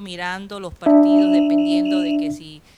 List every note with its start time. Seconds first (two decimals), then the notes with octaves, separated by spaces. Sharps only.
0.86 D4 E5